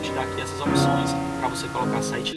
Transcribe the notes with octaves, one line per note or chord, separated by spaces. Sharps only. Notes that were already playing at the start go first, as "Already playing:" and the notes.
Already playing: F#2 D#3 G3 B3 D#4
E2 C#3 F3
D#3 G#3 C4